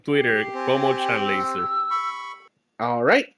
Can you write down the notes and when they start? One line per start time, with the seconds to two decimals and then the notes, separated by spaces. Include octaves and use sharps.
0.17 G4 C7
0.54 C4 G#5
1.25 E6
1.90 B5 C#6